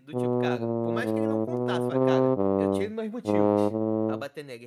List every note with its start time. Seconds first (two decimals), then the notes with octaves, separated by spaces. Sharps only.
0.14 B2
0.58 A#2
1.03 A2
1.47 B2
1.92 C3
2.37 G2
3.26 G#2
3.71 A2